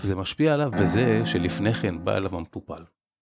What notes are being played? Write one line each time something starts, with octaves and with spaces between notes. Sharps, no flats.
A1 F2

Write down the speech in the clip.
זה משפיע עליו בזה שלפני כן בא אליו המטופל.